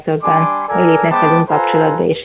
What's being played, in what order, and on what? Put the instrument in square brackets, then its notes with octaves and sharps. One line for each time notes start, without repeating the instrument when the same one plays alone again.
[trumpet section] G3 D4 G#5 C6 D6
A4 A#4 D5 G#5
G#3 B3 C5 G5 A5 D6
F4 A4 B4 C5 G#5 A#5